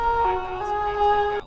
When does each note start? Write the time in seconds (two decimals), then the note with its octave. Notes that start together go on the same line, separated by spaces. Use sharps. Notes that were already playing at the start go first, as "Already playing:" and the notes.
Already playing: A#4
0.25 F#4
0.61 G#4
0.97 G#4